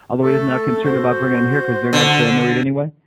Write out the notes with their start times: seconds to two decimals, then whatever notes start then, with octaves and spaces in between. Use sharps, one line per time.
0.23 A3 A4
0.84 F#4 C5
1.93 D3